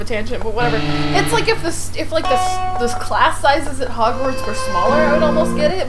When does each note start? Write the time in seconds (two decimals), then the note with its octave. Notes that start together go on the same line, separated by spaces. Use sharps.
0.61 D3 D#3 E5
2.25 F#4
4.09 C5
4.89 F3 A#3